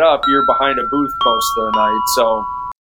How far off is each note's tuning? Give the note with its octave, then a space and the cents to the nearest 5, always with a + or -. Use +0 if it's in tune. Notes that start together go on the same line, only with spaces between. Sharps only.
E6 +45
C#6 +15
B5 +10